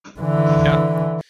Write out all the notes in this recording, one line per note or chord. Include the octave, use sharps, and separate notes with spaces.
D3 E3